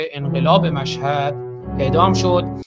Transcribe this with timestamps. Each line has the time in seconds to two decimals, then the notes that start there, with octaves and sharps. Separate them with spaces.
0.16 F#1 E3 F3
0.66 B2
1.61 C#2 A2 D3 F#3 G#3 C#4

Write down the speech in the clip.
انقلاب مشهد اعدام شد.